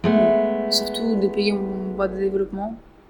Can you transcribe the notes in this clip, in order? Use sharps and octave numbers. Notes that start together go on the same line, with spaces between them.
G#3 A3 B3